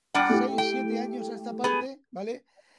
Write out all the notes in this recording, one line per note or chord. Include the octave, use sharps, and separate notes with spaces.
G3 D4 F#5 G5 A#5
A3 E4 G4
G5
B3 G#4